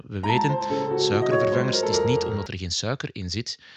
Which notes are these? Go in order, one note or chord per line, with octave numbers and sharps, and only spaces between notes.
A#5
C#2 A5
C5
C#3 A4
F#4
F#3 F#4
D#5
C#5
C#2 C5
A#4
A4
F2 A#4